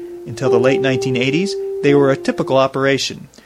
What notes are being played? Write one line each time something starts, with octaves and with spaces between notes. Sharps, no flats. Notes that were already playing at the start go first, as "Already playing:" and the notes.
Already playing: F4
G4
F4